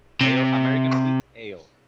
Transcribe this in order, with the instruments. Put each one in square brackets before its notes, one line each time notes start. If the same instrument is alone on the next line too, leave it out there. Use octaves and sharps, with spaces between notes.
[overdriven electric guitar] C3